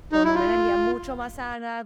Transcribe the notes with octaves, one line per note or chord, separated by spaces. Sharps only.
D#4
E4
F4